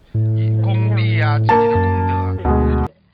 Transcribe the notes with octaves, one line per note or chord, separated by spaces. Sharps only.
A2
A#3 A5
F#2
D2 B2 G#3